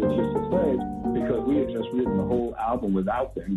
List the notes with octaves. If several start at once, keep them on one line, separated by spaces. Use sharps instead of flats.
D2 D3 G3 A#3 C5
A#4
A4
D2 D3 G3 A#3 A#4
F#5
A#2 F#3 A#3 F#5
D#5
G4
A#2 F#3 A#3 C5
A#4
G2 D3 G3 A#3 A#4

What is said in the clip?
with Sister Sledge, because we had just written the whole album without them.